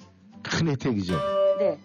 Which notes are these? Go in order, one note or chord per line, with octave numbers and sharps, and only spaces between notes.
G3 D5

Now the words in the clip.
큰 혜택이죠. 네.